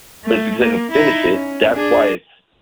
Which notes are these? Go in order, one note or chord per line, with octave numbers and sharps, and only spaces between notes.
A3
A#3
D#4 E4
C#4
D4 G#4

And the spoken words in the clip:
but it's because I didn't finish it. That's why it's